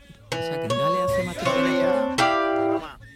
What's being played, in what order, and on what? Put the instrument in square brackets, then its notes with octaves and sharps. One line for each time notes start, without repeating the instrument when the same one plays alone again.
[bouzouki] E3
C#5
C4 D4 C#5
E4 G4 D5 F5